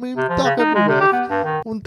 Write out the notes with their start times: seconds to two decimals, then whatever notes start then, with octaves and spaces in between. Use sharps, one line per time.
0.16 C3
0.29 F3
0.44 C#3
0.59 D#4
0.75 G#3
0.88 C3
1.01 G4
1.12 B3
1.30 G2
1.44 D#3